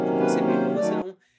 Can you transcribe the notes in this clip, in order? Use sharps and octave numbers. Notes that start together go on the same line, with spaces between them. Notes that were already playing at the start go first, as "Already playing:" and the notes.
Already playing: C3 D#3 F#3 A#3 C#4
B4
C5
D#3 F#3 A3 C#4 D5